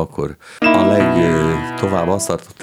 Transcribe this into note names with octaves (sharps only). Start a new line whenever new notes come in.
A#3 D#4 E4 E7
B2